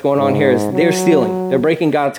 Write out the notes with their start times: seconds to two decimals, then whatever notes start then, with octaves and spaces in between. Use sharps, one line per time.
0.19 G#2
0.72 F#3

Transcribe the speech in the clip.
going on here is they're stealing. They're breaking God's